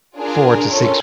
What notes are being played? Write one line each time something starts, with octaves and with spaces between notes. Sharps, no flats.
D4 F4 G#4 A#4
C#4 F4 A4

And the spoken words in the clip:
four to six